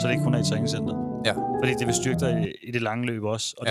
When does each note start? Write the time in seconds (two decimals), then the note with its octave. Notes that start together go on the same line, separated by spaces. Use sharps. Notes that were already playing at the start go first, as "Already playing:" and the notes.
Already playing: F3 E5
0.12 D3
0.36 F#2
0.62 A3
0.86 B3
1.11 B2
1.36 B3 G4 G5
1.54 G#4 G#5
1.62 B2
1.70 G4 G5
1.87 F3 F4 F5
2.12 E2 D#5
2.25 E5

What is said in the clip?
Så det ikke kun er i træningscenter. Ja. Fordi det vil styrke dig i, i det lange løb også, og ja.